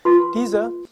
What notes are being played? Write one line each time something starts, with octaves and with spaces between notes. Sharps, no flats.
F4 B4 C6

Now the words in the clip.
Diese